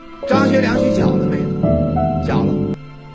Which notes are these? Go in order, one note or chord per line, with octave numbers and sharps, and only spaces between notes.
C#5
G#2 F3 A#3 D#4 C5
C5 D5
A1 G2 D3 F#3 B3
E1 D#2 D#3 D5 E5
E5 F#5
G#1 G2 D3